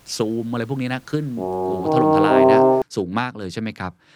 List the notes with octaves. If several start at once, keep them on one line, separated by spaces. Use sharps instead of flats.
F#2
D#3
C3